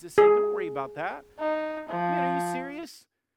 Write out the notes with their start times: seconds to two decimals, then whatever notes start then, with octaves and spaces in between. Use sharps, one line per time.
0.18 G#4
1.40 D#4
1.89 F3